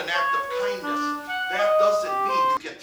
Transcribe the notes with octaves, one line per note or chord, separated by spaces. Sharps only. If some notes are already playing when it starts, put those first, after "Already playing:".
C#5
B4
D4
F#5
D#5
G4
C5